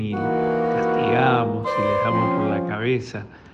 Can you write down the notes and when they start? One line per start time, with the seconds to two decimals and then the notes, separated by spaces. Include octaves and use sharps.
0.12 C3 E3 A#3 D#4 F#4 A#4
1.66 B4 C5 D5 C6
2.10 F3 C4 C#4